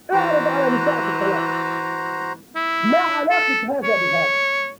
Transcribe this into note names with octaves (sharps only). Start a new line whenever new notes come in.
E3 F#4 C5 A#5
E4
A4
C#5